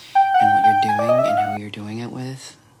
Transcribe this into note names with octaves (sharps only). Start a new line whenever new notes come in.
G5
F#5
G5
G5
G#5
D5
D#5
E5
F5
F#5